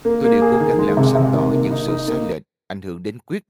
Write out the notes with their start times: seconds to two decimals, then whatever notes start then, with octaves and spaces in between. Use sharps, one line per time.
0.05 A#3
0.24 A#3
0.42 G#4
0.60 D#3
0.79 G#3
0.97 C3
1.15 C3
1.33 D#3
1.52 A#3
1.71 D#4
1.88 D#4
2.08 A#3